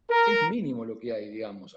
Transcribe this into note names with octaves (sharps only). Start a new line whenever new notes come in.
A#4